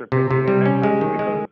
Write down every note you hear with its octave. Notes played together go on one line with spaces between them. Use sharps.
C3
C3
G3
C#4
G#3
D#3
G#3